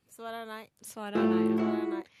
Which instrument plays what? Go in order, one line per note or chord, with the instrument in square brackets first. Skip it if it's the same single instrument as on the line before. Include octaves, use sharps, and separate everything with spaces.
[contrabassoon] A2 [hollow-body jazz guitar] A3 G4 [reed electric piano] F4
[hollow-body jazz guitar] E4 F#4